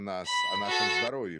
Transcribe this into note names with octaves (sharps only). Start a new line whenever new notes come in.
B5
F#4 A4